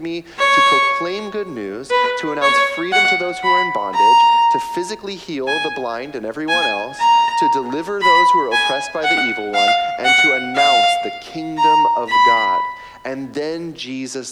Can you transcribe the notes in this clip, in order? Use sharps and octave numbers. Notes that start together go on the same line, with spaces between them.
C#5
B4
C#5
F#5
B5
A#5
G#5
G#5
A#5
B5
G#5
F#5
F5
F#5
F5
A#5
B5